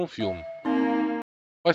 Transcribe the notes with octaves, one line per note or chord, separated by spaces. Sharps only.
E5
A#3 C4 D#4 F5